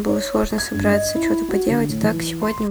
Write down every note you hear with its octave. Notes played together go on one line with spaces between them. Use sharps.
C#5
G#6
G2
D#5
E4
F#4
D3
A2
E3
C6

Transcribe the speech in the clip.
было сложно собраться, что-то поделать. А так сегодня